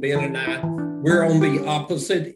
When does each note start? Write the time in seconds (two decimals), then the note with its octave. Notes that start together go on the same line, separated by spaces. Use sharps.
0.15 E3 A4
0.47 E4
0.63 E3
0.78 D4
1.10 G3 E4
1.41 G4
1.57 C#4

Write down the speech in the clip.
Ben and I. We're on the opposite